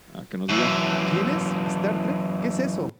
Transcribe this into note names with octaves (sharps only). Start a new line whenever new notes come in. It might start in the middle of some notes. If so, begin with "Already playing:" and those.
F#2 E3